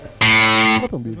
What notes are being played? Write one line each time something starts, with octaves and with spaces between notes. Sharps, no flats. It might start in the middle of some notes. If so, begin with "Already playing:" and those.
A2